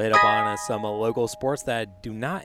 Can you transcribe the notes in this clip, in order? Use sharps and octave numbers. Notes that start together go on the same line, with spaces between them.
D#5 G#5 B5 D#6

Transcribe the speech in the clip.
hit up on some local sports that do not